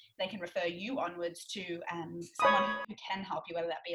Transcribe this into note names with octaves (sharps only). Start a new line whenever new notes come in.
C#5 B5 D#6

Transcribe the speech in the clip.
they can refer you onwards to um, someone who can help you, whether that be